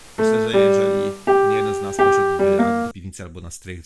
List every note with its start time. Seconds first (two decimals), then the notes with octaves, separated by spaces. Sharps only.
0.18 A3
0.53 G3
1.27 G4
1.99 G4
2.39 G3
2.59 A#3